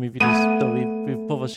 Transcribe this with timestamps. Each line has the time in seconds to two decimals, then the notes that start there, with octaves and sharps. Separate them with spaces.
0.20 A3 B3 F#5 G#6 D#7